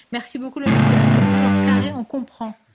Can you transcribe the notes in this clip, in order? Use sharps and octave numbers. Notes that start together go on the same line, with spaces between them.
C#2 A2
G2